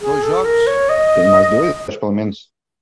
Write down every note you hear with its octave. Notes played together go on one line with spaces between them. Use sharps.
G#4
A4
A#4
C#5
D#5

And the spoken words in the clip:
Dois jogos? Tem mais dois, acho pelo menos.